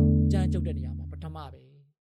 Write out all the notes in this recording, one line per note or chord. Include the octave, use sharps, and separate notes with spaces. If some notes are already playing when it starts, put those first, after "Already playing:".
Already playing: E2 D3 A3